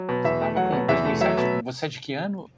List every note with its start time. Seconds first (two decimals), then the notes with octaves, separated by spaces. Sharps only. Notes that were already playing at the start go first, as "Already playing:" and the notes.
Already playing: F#3
0.09 B2
0.25 E2 E5
0.41 A3
0.57 F#3 F#5
0.73 B2
0.89 E2 E5
1.05 A3
1.21 F#3 E5
1.38 B2